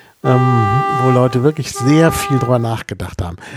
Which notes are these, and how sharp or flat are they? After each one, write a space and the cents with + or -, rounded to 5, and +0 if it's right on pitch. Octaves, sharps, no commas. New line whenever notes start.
G4 +10
G4 +30